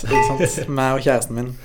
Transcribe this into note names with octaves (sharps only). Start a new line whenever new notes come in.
G#4 A5 B6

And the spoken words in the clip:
Ikke sant? Meg og kjæresten min.